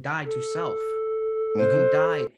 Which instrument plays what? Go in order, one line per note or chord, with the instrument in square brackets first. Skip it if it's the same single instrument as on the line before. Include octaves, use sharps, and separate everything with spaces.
[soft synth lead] A4
[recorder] C5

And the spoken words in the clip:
die to self you mhm. can die